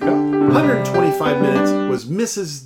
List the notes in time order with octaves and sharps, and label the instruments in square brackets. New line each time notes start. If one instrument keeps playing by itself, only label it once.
[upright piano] D3 [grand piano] G4
[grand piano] G4
[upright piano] D3
C3
[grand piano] G3
G4
B3
[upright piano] G3
[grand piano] D4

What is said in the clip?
Yeah. 125 minutes was Mrs.